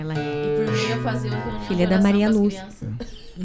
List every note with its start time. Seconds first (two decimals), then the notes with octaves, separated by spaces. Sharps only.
0.15 D3
0.67 B2
1.31 G#2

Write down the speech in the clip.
Ela é. E por mim, eu fazia uma reunião Filha de oração da Maria com as Luz. crianças.